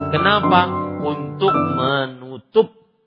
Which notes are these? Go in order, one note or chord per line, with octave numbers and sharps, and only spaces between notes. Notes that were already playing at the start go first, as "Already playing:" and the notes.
Already playing: F#2 D3 G3 E6
D6
G2 F#3 C4 C6
D3 G3 D4
E6
G2 E3 B3 D4 D6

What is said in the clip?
Kenapa? Untuk menutup